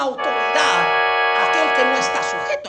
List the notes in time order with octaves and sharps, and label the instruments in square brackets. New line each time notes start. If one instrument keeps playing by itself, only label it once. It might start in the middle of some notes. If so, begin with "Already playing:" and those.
[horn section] F#4 A#4 C#5 D5 E5 G#5